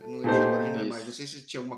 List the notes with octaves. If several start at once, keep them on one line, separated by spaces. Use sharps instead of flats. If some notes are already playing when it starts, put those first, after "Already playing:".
Already playing: A3
A#2 A3 D#4 G4 C5